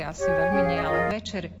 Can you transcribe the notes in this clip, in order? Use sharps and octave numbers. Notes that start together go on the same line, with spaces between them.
G4 C#5
G#5
G#5
C#4 G#4 C#5 G5
F5
D#5
F4 A#4 C#5 D#5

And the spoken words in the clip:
asi veľmi nie, ale večer